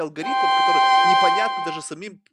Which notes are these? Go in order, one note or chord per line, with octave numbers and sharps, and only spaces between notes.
G5 C6